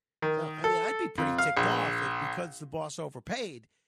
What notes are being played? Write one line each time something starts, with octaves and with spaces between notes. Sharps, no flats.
D#3
A4
F2
F5
A#1